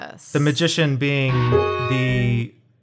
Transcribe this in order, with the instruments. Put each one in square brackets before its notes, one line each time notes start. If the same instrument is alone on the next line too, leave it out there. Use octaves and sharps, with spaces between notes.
[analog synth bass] D#1 [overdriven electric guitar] E2 D#4 [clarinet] F#4
[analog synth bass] F#2 [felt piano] G#4 [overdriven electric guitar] D#5
[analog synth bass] G1 [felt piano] G3